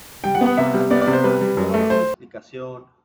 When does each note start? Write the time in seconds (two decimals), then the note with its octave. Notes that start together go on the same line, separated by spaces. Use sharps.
0.24 G3 G5
0.35 F#5
0.41 B3
0.46 F#5
0.57 C3 E5
0.74 G3
0.91 B3 D5
1.01 D5
1.07 C3
1.13 C5
1.24 G3 B4
1.41 G3
1.57 F#2
1.74 A3
1.90 C5